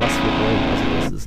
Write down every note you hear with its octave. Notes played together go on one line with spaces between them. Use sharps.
E2 C#3